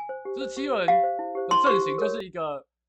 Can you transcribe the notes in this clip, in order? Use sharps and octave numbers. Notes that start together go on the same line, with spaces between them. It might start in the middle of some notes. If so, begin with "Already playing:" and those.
Already playing: G#5
C5
G4
C5
G4
C5
G4 F5
C5
E4
G4 C5
E4 C6
G4 C5 C#6
G4
A#4 C#5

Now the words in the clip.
就是七个人的阵型就是一个